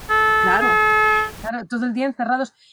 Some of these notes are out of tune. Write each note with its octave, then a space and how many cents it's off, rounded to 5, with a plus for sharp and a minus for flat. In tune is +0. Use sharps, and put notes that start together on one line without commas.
A4 -20
A4 -40